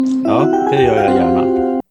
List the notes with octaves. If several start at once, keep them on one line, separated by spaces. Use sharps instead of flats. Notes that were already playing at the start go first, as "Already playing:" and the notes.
Already playing: C4
E4 E5
F#4 F#5
G4 G5
G#4 G#5
G4 G5
F#4 F#5
F4 F5
C4 C5